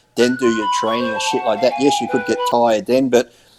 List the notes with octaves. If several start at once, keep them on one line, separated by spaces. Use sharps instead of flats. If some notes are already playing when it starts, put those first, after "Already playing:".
F#6
C6
B5
C#6
C5
A5
F#5
F5
G#5
G5
B4
B5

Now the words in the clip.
then do your training and shit like that. Yes, you could get tired then, but